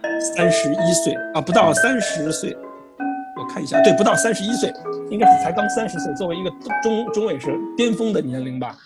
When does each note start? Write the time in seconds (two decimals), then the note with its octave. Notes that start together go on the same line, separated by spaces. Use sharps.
0.04 E4 D#5
0.41 A4 E5
0.78 E4 E5
1.15 C#5
1.52 F#4 E5
1.77 C#5
1.89 B4
2.01 D#5
2.26 B4
2.63 F#4
3.00 C#4
3.37 F#4
3.74 C#4 E5
4.11 C#5
4.49 C#4
4.85 G#4
5.22 C#4 F#5
5.59 C#5
5.96 C#4
6.33 F#4
6.70 C#5 G#5
7.07 A4
7.44 E4
7.81 A4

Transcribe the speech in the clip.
三十一岁啊，不到三十岁。我看一下，对，不到三十一岁，应该是才刚三十岁。作为一个中中卫是巅峰的年龄吧。